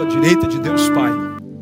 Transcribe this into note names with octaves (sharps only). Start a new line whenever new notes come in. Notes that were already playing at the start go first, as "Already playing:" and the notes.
Already playing: E4
D4